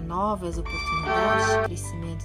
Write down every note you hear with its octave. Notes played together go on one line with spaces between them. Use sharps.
D6
A3 G4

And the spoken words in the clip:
novas oportunidades de crescimento